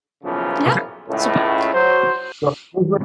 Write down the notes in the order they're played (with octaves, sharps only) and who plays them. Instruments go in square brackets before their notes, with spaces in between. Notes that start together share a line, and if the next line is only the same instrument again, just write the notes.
[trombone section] B1 F#2 A#2 C#3 E3 F3
C#2 A2
F#3 C5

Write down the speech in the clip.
Ja, okay. super. So,